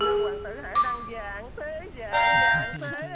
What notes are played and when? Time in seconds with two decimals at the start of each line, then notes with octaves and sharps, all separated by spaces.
0.01 G#4
0.75 D6
2.13 D5 F5 G5 A#5